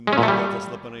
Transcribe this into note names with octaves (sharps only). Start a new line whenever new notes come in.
G#3
C#4
A#2
A3
G3